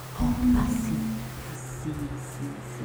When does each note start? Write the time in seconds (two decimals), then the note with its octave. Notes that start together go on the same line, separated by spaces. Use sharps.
0.20 B3
0.31 B3
0.42 E4
0.54 G#3
0.65 A3